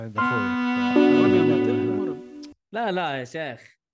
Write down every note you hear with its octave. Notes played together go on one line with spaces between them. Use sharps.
B3 C6 F6
D4 F#4